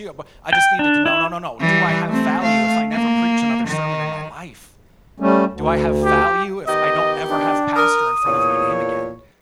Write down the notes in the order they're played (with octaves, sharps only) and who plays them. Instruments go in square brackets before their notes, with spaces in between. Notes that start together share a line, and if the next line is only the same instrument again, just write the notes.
[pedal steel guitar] G5
D4
E4
[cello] E3 G3
A3 C4
A3 F5
A#3
D#3
[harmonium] G3 A3 C#4
D2
[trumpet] G4
[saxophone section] D#3 B3 G4 [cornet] D#5
[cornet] D4 [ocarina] G5
[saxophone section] A#4 [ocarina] D#6
[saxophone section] E2 A#2 [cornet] C#5